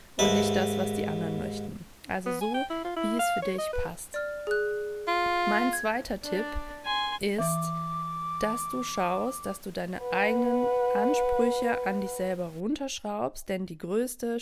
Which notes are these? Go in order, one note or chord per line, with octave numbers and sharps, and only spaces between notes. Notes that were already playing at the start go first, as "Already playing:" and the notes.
D#2 G#2 B4 E5 A5
B3
G#5
G5
E4
F4
E4
F5
C#5
D#5
B4
D5 F6
G#4 F#6
F4
G#6
D4 D5
G#5 C6
E3 D6
B4 F#5